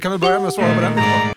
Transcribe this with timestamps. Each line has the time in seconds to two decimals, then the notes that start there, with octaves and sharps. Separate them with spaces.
0.23 G4 F#5 G7
0.57 A#2 D#3 A3
0.97 G#2 D5 A#5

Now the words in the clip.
kan väl börja med att svara på den lite kort.